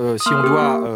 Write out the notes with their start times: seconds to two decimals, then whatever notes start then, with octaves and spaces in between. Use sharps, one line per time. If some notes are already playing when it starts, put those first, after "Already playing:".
0.20 D#6
0.26 A#3 C6 F6
0.44 G4
0.62 A#3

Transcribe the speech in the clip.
si on doit